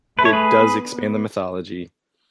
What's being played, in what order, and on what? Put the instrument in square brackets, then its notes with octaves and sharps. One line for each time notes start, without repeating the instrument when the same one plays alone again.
[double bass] A3 [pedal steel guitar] B4
[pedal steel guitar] C#5
G#4 B4
[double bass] B3
B3